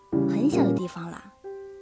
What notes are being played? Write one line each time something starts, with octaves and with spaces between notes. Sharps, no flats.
C#3 E3 G3
A#2 G3 A#3 C#4